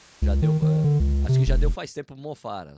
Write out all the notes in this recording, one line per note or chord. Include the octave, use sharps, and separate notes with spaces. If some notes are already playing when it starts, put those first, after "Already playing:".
C#2
D#3
D#3
D3
C#2
C3
E1